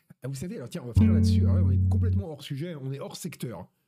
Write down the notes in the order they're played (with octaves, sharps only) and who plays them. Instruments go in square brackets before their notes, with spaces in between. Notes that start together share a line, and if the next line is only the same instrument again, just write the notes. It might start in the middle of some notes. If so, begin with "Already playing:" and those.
[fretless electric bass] F#2 A3